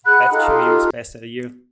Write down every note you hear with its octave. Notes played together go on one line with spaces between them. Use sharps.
G#4 F#5 B5 F#6
D#4 F4 G4 A4